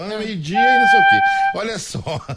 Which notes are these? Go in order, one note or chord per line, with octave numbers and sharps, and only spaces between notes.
G5